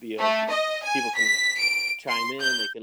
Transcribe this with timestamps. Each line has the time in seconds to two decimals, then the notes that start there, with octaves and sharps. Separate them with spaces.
0.19 A3
0.51 D#5
0.84 G#5
1.17 B6
1.59 D7
2.08 C6
2.40 G6